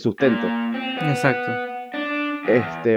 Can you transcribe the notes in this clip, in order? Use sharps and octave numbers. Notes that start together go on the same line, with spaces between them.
A#2
C4
B3
D4
E2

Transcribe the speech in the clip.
sustento. Exacto. Este